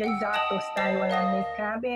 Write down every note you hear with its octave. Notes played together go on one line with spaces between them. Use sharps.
F#5 G5 E6
D#5 A5 D#6 D7 F#7
C5 D5 D#5 A5 C7
A#4 F5 D#6 A#6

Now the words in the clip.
egy zárt osztályon lennék kb.